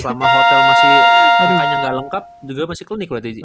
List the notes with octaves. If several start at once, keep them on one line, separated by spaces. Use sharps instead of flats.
F5 A#5